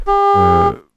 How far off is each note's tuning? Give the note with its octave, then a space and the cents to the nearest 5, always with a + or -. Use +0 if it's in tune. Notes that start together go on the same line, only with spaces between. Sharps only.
G4 +40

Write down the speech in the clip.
eh,